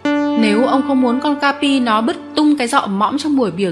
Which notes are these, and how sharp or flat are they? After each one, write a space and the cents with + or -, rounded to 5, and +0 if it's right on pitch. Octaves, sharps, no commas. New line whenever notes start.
D4 -15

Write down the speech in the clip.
Nếu ông không muốn con Capi nó bứt tung cái dọ mõm trong buổi biểu